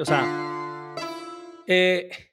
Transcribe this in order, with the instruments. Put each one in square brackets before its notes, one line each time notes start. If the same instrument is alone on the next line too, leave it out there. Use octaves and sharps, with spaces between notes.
[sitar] D3 [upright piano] F4
[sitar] E4 E5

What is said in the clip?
O sea, eh,